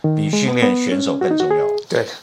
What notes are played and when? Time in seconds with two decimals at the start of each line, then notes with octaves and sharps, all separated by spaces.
0.04 D#3
0.33 G#3
0.48 B3
0.62 B3
0.92 C#4
1.21 F#4
1.31 D#4
1.40 F#4
1.51 G#4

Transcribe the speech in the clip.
比训练选手更重要。对，